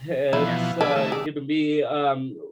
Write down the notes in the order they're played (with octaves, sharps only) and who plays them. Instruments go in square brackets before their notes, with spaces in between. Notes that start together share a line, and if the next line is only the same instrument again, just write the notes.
[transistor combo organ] B2 E3 F3 [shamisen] E4
[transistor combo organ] G#4 B4 D5 [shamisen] A4
[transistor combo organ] D#3 A3 E5
[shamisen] G#4 [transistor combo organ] D5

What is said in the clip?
It's uh, going to be um,